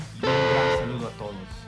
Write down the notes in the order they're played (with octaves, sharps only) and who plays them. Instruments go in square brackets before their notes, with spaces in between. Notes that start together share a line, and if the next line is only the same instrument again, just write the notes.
[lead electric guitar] A4 C5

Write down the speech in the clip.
y un gran saludo a todos.